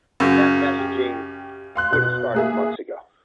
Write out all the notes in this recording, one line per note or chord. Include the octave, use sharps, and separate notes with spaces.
F#2 C#3
G4
F5 C6 F#6
B2 F#6
A#3 G#4 E5